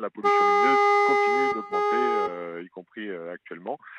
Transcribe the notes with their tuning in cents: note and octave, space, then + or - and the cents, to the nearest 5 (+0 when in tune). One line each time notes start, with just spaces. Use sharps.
G#4 -30
G#4 -10